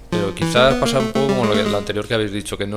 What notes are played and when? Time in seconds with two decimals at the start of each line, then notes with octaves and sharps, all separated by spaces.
0.13 F3
0.42 E3
0.56 A3
0.70 B3
0.85 A#3
1.00 A3
1.14 A3
1.29 G3
1.43 G#3
1.54 A3
1.65 G#3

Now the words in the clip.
Pero quizá pasa un poco como lo, que, lo anterior que habéis dicho, que no